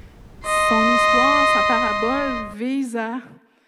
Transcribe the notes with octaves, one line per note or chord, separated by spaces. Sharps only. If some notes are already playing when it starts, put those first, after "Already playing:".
D#5 C6